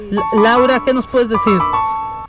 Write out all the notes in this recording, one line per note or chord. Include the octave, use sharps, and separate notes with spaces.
A5 C#6
B5 D6
C#6 E6
B5 D6
C#6 E6
B5 D6
A5 C#6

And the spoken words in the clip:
Laura, ¿qué nos puedes decir?